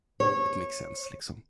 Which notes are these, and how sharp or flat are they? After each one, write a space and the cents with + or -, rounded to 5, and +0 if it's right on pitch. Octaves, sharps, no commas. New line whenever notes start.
C#5 -20